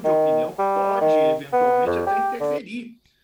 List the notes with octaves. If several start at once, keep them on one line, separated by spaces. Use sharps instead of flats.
D#3
G3
D#3
B3
F2
G4
D3